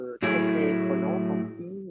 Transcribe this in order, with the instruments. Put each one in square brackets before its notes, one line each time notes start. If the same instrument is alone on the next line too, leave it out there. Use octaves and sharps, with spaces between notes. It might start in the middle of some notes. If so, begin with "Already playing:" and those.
[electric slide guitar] A2 F#3 A3 E4 G#4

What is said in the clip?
très très prenantes aussi.